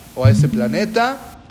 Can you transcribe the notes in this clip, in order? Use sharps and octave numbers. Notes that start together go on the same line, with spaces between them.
A2
G#3
D3
B3
A3